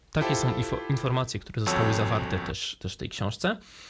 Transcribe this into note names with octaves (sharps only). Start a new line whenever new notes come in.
E4 F4 G4 A4 C5 G5
G1 F2 F#4 A4 C#5 E6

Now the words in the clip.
Takie są info, informacje, które zostały zawarte też, też w tej książce.